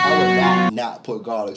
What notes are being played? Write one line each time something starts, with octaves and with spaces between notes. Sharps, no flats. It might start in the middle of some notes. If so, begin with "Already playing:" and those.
Already playing: B2 F#3 F#4
F4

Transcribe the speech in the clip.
I would not not put garlic.